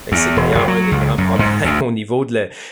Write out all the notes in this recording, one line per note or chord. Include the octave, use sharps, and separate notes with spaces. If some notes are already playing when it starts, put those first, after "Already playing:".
E2
E1
F#1
F#3
C#2
F#2
G#2
D2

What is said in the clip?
Et c'est d'ailleurs un des grands problèmes au niveau de